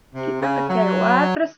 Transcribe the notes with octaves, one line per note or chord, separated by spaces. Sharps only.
C3
C#3
F#3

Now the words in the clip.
kita kecewa terus